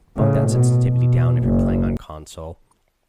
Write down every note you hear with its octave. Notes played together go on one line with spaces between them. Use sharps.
A2 C#3
B2
B2
F#1